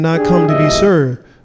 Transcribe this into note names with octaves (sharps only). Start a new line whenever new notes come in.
D4 G4 G#4
E2 A#2 G3 D#5 E5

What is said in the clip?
not come to be served,